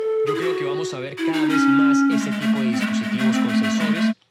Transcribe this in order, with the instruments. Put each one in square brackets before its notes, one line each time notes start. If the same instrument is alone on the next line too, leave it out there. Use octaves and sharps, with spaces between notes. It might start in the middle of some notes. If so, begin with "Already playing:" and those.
Already playing: [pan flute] A4
G#4
E4
F#4
E4
D#4
C#4
A3
G#3
G#3
A3
A3
C4
G#3
A3
G#3
A3
C4
A3
A3
G#3
A3